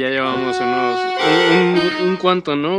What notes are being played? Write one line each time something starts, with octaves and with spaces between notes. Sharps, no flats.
F#4
G4 A4 A#4 C5 F#5
D#4